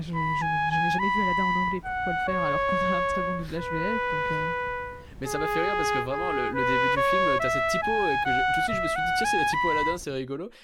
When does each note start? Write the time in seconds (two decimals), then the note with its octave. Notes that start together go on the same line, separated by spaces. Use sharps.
0.15 B5
0.42 G#5
0.72 G#5
0.99 B5
1.85 F#5
2.28 C#5
3.55 B4
5.27 G#4
6.11 G#4
6.55 B4
6.97 C#5
7.40 E5
7.83 G#5
8.26 F#5
8.69 E5
8.96 F#5
9.25 G#5
9.53 B5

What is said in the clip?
Je, je, je n'ai jamais vu Aladdin en anglais. Pourquoi le faire alors qu'on a un très bon doublage VF Donc euh, Mais ça m'a fait rire parce que vraiment le, le début du film, t'as cette typo euh, que j'ai- tout de suite je me suis dit tiens c'est la typo Aladdin, c'est rigolo.